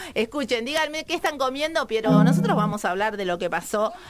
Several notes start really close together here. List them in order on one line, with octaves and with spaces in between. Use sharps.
C4 E3 G3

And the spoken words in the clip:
Escuchen, díganme qué están comiendo, pero nosotros vamos a hablar de lo que pasó.